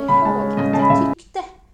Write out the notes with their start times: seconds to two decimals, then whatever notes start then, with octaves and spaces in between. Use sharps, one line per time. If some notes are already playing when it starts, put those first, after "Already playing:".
Already playing: C#4
0.08 C#3 B5
0.25 G#3 A5
0.41 C#4
0.57 C#3 D#5
0.73 C#3 A5
0.82 B5
0.90 C#3 E5